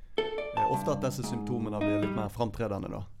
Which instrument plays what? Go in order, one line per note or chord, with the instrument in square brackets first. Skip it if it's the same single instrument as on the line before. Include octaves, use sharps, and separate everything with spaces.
[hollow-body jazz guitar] A4
D5
A5
G2
G#2
D#4
G3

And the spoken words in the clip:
eh, ofte at disse symptomene blir litt mer framtredende, da.